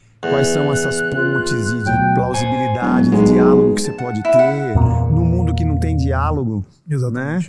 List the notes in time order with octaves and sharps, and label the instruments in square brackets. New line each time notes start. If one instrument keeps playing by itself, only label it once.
[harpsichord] E2 [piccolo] F#6
[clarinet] F4
[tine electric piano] D2 B2 F#3 [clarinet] G5
[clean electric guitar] C5 G#5
[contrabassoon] E1 [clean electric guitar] F#3
[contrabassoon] B1 [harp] G#3
[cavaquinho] A5
F#5
E4
F#5
[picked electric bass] E2 A#2 A#3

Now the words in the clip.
Quais são essas pontes de, de, plausibilidade, de diálogo que você pode ter num mundo que não tem diálogo, Exatamente.